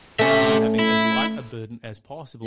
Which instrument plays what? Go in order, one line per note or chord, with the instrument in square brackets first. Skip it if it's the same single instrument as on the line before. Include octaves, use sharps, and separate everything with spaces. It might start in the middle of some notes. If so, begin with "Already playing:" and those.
[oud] A3 C#4 [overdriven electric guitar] G4 E5
[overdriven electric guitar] E4